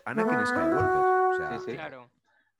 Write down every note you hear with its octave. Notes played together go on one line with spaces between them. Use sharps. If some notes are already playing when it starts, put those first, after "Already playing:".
A3
B3
E4
F#4